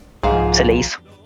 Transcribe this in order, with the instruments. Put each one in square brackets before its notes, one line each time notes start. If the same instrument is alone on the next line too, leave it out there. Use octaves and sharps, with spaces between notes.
[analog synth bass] C2 [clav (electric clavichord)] G#2 [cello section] F3 [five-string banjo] G#4 F5